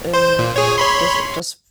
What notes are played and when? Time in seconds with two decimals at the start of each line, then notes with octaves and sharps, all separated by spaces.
0.14 C5
0.39 A#2
0.56 G#4 C#5
0.78 C#5 B5 C6